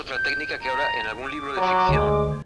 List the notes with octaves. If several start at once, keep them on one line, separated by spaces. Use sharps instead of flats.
G6
A#5
D6
F#3
D2 G#3